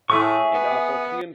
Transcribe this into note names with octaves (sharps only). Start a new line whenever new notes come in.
A2 G#4 E5 C#6
B3